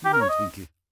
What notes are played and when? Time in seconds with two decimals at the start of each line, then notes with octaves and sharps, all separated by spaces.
0.05 G4
0.13 A#4
0.21 C#5
0.30 D#5